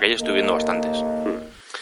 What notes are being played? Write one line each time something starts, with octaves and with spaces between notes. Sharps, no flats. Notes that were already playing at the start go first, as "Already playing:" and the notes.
D#2 A#3 A4 D#5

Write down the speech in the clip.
calle estoy viendo bastantes. Hmm.